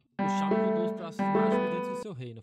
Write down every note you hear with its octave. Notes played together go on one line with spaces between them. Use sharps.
G3
A3
G3
A3
B3